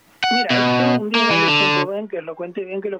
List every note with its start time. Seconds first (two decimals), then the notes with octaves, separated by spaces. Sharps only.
0.24 F#5
0.50 B2
1.15 A#3
1.31 E3
1.48 D3